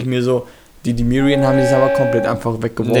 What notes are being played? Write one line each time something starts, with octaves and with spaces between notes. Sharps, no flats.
C#4 G5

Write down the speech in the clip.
ich mir so, die Demirian haben das aber komplett einfach weggeworfen.